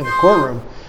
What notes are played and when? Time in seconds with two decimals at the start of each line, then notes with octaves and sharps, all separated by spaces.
0.01 C6
0.05 G6
0.10 D#6